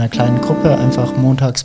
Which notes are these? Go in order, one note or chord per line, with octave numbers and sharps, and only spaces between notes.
C2 A3 D4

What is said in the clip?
einer kleinen Gruppe einfach montags